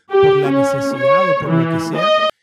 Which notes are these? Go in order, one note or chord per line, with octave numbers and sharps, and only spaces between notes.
G4
C#4
C#5
E3
D#5